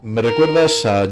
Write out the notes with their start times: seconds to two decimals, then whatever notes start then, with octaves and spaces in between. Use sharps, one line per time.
0.24 A#4